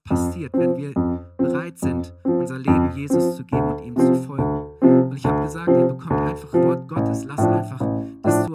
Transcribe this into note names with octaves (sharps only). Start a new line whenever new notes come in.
F2
F3 C4
F2
F3 C4
F2
F3 C4
F2
F3 C4
D2
C3 F3 C4
D2
C3 F3 C4
D2
C3 F3 C4
D2
C3 F3 C4
A1
A2 F3 D4
A1
A2 F3 D4